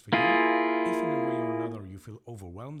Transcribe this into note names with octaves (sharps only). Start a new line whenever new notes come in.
A#3 E4 F4 G#4